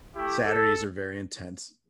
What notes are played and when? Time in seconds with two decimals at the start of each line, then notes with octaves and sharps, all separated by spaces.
0.15 A3 E4 G4
0.46 A4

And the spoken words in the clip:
Saturdays are very intense.